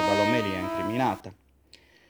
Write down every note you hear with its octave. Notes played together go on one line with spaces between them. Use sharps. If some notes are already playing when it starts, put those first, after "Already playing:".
Already playing: D#4
E4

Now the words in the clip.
dall'omelia incriminata.